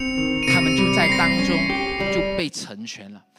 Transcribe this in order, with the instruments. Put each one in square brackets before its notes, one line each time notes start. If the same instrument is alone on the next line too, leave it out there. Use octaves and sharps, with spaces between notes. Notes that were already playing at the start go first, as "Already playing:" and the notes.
Already playing: [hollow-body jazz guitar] C4 [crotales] C#7 F7
[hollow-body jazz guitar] D#3
[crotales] D#7
[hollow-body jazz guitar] C3 [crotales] A#6 C#7
[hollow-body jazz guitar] G3
[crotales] C#7
C7
[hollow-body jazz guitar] C4 [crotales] A#6
[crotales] C7
[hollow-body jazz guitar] C#4
G4
G3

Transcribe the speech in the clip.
他们就在当中就被成全了。